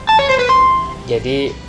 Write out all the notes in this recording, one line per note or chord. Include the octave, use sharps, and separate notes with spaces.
A5
C#5
C5
B4
C6